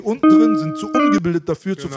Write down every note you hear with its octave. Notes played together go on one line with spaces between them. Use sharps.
D#4
D#4
D4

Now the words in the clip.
unten drin sind zu ungebildet dafür zu Genau.